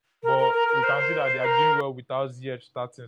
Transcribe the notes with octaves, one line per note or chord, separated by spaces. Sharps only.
A#4
A#4
A#4
A#4
C5
A#4